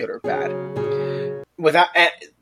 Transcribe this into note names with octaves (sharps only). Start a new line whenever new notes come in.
C#3 F#3 C#4 G#4
C#3 F#3 C#4 G#4